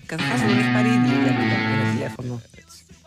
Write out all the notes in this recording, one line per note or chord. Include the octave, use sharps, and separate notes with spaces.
C#3
B2
A2
B2
C#3
B2
A2